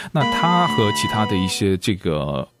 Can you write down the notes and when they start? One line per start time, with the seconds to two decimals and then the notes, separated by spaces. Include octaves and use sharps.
0.20 G#3 A#3 B5
0.67 D2
1.15 B3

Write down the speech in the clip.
那它和其他的一些这个。